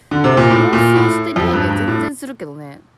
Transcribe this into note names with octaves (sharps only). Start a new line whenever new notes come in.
D3
C3
A#2
A2
A#2
A2
F2
G2
G2
A2